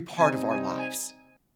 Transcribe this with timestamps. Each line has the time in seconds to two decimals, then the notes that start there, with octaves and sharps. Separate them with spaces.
0.18 C3 G3 C4 D#4 G#5
0.48 G#5
0.79 G#5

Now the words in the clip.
part of our lives.